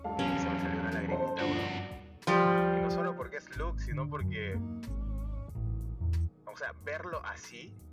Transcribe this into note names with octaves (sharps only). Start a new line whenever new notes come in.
G2 A4 F5
E2 F#3 C#4
A4 C5
G1 G2 A#2 D4 F#4
D5
F3 G3
G#1
D3
F#2
A#3
G#1
A1
E2